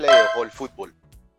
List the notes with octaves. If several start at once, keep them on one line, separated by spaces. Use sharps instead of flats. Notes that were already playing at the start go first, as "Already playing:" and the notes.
E5 C6 G6